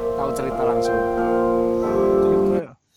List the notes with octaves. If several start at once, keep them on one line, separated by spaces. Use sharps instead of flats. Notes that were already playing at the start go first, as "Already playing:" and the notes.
Already playing: A#2 F3 C5 D5 E5
A#2 F3 F5
G5
A#2 F3 F5
G2 D3 F3 E5